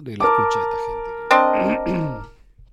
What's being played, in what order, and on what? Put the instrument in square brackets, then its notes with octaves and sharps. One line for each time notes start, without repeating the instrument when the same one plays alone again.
[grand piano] A#4 A5 D6
[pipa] C4 D4 D#5